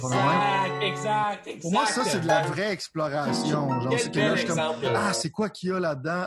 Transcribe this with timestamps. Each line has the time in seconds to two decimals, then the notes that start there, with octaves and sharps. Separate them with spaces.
0.12 C#3 F3 C4 C#4 F#4 A4 B6
1.86 D#3
2.00 A4
2.16 C3
2.29 G#5
2.43 F3
3.24 D#3 E3 F#3 A#3 B3 C#4
3.69 A#5 E6
4.16 A#2 B3 G4 C5 G6
4.85 F4 A#4 C#5 D5 E5